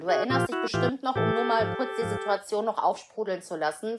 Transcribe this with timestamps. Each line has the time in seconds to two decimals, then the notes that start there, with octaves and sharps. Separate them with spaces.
0.09 F#4 G#4
0.30 A#2 F3 F4 G4
0.52 E4 F#4
0.74 A2 E3 F4 G4
1.16 A2 E3 G4 A4
1.60 G#2 F3
2.02 G#2 F3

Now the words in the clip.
Du erinnerst dich bestimmt noch, um nur mal kurz die Situation noch aufsprudeln zu lassen,